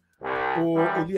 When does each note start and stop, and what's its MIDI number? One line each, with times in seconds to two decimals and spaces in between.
0.22 0.59 36
0.74 1.00 42
0.74 1.00 52
0.74 1.00 55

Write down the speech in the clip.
O, ele